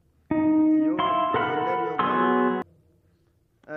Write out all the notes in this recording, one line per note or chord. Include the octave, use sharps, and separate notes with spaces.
D#4
E4 F5 C6
A4 A#4 F#5 B5 F6
F#3 B3 G#4 C6 E6